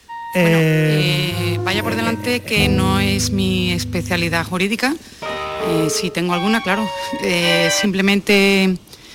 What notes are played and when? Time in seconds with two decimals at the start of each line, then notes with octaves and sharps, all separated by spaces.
0.09 A#5
0.58 F4 B4
1.07 F#4
1.31 G#2 E3
1.73 G2 A#2 G#3 D#4
2.56 D#2 G#2 B3
5.22 G4 A#4 D#5 D#6
5.60 A3 G#4
6.29 G5 C#6
6.68 C#5 A#5
7.41 D#4 D5 G5 B5 C6